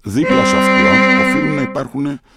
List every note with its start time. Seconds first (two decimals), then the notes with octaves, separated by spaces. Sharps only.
0.24 G3 C4